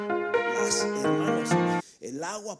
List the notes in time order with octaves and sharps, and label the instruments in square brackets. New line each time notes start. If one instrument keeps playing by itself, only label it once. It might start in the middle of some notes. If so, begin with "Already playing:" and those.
Already playing: [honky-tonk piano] G#3
F4
A#4
G#3
G#3
D#3
A#3
F3